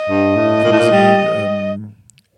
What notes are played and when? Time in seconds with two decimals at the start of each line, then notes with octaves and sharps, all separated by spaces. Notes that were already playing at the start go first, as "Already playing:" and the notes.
Already playing: D#5
0.09 G2
0.36 A2
0.63 A#2
0.71 A2
0.78 A#2
0.91 G3